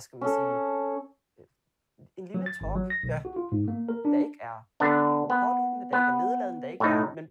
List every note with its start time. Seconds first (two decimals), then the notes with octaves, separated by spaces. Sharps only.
0.21 C#4 A4
2.34 F#3
2.46 A6
2.61 G#1
2.75 F#3
2.90 A#6
3.03 B1
3.25 F#4
3.36 F4
3.52 G#2
3.68 A#3
3.89 A#4
4.05 D4
4.80 D3 B3 D4
5.30 B3
5.93 B3
6.80 A2 A3 D#4